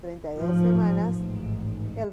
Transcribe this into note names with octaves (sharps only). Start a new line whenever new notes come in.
A1 G#2 F3
A1 G#2